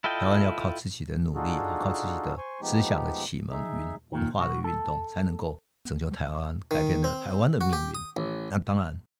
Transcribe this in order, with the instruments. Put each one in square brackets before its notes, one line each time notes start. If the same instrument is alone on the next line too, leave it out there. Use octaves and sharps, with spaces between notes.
[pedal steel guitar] E4 F4 A4 D#5 G5
[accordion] D4 D#4 F4 F#4 G#4 A4
C5 G#5 C6 C#6
F3 G#3 A3 B3 D#4 G4
D#4 G#4 E5
[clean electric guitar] A#2 D#3
B1 F#4
A4
[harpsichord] D#3
C4
F#4
G4
D#6
A1